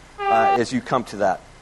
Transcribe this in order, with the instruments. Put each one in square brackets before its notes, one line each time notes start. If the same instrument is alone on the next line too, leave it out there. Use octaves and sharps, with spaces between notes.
[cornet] G4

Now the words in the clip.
uh, as you come to that.